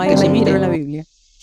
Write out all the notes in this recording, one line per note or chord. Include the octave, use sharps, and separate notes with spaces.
D4
G2 D3 G3 C4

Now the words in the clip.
hay Que registro en la Biblia?